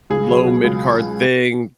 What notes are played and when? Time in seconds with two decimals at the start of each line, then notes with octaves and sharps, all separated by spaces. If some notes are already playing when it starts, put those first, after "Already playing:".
0.10 C#2 G#4
0.28 F#3
0.46 B2
0.64 C#2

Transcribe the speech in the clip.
low mid card thing.